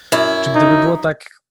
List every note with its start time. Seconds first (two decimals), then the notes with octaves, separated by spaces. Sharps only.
0.12 F#2 E4
0.55 D#4